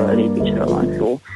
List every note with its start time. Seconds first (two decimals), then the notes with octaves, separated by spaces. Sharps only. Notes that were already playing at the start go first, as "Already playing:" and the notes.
Already playing: G2
0.12 A#3
0.40 G1
0.69 F3